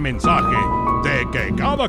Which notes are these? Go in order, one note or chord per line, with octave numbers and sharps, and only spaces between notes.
B1 B2 G#3 D#6
D#6
D#6
B5
B5
C#6
B1 A#2 G#3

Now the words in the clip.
mensaje de que cada